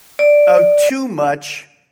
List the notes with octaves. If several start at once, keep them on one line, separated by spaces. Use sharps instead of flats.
D5